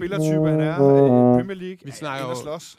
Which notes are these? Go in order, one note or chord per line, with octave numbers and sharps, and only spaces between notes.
D#3
C#3
B2